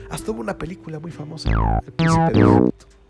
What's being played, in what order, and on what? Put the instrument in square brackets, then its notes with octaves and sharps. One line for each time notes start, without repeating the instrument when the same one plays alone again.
[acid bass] A1
E3
[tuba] B1 [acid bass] G#2